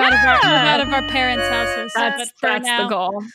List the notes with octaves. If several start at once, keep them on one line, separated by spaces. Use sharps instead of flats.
C#2 D#4
D#3 E5 F#7
F#1 D4 D#5
F4 C#5 F#6
C#4